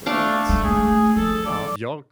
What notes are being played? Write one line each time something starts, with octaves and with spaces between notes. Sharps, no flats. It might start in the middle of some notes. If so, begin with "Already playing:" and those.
A3 D4 F5
G#3 A3
A3 G#4
F3 A4
D5